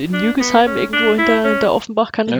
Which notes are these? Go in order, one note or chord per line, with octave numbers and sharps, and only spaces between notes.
D4
B3
C#4
D4
E4
C#4